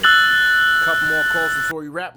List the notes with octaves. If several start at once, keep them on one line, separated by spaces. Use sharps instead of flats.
E6 F#6 A6 F#7